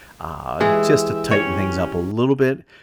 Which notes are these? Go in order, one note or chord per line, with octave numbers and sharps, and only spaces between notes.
E3 G#3 G4 G#4 E5
C#4 G4 C#5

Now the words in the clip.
uh, just to tighten things up a little bit,